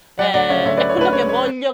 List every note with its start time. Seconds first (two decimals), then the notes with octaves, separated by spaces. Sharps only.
0.19 F#3 D5 F#5
0.34 D2 D5 F#5
0.50 C#3 C#5 E5
0.65 D2 C#5 E5
0.77 B4 D5
0.82 F#3
0.89 C#5
0.98 D2 B4
1.13 C#3 C#5
1.29 C#5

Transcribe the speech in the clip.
Eh, è quello che voglio